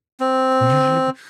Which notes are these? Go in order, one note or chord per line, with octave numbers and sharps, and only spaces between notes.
C4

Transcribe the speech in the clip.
Неужели бы...